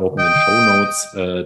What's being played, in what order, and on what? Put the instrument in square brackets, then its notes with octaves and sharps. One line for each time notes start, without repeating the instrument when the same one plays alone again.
[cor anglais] D#5 [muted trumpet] G5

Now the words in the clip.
auch in den Show Notes äh,